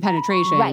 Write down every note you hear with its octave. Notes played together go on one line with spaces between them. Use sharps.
A#5
B5
C#6